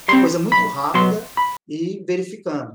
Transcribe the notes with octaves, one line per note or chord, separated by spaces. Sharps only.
G3 C4 C6
B1 B5
B2 F#3 B3 C6
B5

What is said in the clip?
coisa muito rápida e verificando.